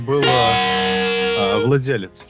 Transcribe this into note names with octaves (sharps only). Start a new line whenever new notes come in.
A#4 F#5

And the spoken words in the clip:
был э, э, владелец,